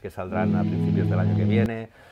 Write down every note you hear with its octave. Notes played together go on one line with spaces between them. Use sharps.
G#2 E3 G#3 B3